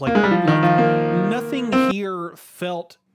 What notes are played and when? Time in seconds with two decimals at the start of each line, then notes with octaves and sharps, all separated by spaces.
0.07 A#3
0.15 G#3
0.23 G3
0.31 F3
0.48 D#3
0.63 F3
0.78 A#3
1.73 C4